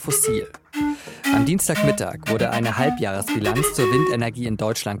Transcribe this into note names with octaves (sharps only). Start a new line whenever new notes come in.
G#4
A4
D4
C#4
G#3
G#3
F#3
G#3
A3
B3
D4
F#4
F#4
G#4
F#4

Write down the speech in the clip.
fossil? Am Dienstagmittag wurde eine Halbjahresbilanz zur Windenergie in Deutschland